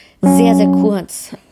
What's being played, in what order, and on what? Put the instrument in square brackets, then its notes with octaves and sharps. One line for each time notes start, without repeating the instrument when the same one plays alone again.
[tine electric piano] F#3 C#4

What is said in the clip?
sehr, sehr kurz.